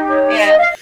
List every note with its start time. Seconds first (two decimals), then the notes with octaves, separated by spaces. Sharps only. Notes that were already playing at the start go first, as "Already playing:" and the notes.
Already playing: D#4 G4
0.09 C#5
0.36 D#5
0.58 F5